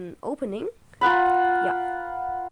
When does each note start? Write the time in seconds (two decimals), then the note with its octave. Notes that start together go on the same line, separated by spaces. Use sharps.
1.01 F4 A#4 F#5 B5